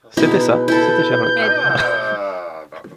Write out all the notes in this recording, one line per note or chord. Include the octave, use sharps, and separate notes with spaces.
B2 D#4 E4 G#4 B4
E4 A4 G6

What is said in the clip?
c'était ça, c'était Sherlock. Eh, Ah, bah,